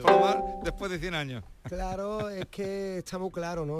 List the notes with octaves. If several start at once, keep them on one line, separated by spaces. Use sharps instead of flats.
F#3 G3 C4